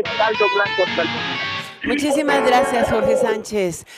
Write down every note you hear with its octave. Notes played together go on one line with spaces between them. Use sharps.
A#4 C#5
B4
A4
A#3 G#4
F3 G#4
G4 C#5
F2 A2 G3 C#4 F#4 A4 C6 E6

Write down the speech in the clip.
saldo blanco hasta el momento. Muchísimas gracias, Jorge Sánchez.